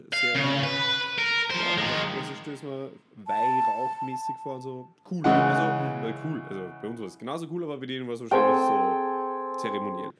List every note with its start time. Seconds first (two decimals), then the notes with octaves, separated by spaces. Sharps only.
0.13 F5
0.35 C#3
0.63 B4
1.18 A#4
1.51 F3 C5
1.78 D#3 G#3
3.28 A5
5.24 C#3 E3 G#3 F#5
8.31 C4 G#4 A4 G5